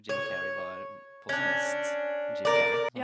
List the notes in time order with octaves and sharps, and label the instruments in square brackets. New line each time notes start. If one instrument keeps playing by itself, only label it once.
[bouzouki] C#5
C#4 D4
A#4 D5